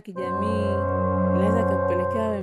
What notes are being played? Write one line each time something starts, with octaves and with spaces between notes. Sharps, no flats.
F#2 B2 C#4 C5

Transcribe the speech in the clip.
kijamii linaweza kakupelekea we